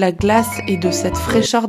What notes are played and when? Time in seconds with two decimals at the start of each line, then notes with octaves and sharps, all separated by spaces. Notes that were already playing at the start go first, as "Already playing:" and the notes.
0.19 G2 G#3
0.34 F5 B5
0.52 C#7 D#7
0.83 D4 E4 F4
1.12 E2 B5 E6
1.26 A#2 C#3 E3 G3 A#3 C5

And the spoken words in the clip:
la glace et de cette fraîcheur